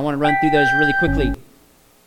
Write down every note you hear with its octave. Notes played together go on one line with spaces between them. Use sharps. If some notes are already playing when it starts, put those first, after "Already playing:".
G5 B6
G6
G1 C#4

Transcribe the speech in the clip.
want to run through those really quickly.